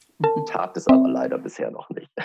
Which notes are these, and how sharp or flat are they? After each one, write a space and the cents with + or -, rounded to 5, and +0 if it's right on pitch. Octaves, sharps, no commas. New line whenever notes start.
A#4 -40 A5 +0
C4 +0 E5 -10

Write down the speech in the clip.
Tat es aber leider bisher noch nicht.